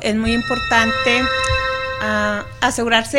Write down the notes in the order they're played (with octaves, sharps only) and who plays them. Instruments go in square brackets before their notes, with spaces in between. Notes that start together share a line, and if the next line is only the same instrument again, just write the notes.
[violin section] E6 A#6
[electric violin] C5